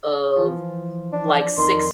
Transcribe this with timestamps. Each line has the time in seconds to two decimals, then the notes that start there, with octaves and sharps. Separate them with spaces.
0.36 E3 F3 F4
1.13 D4
1.58 F2 D#3 C6